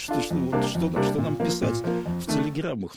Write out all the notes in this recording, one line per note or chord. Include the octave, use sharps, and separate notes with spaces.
D4 F4 A4
F2
C3 G3 A#3 D4
F2
C3 G3 A#3 D4
A#2
F3 A#3
A#2
F3 A#3
F2
D#3 A3 D4 A4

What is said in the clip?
Что, что, что, что нам писать в телеграммах?